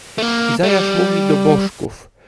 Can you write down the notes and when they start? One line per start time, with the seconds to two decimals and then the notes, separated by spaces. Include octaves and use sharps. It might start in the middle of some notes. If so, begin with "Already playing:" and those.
0.18 A3
0.22 A#3
0.63 A3
0.69 G3